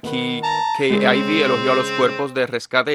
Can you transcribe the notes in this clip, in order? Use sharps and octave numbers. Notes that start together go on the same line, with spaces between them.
D#3 B3 B4
A5 A#5
C#3 G#3 C4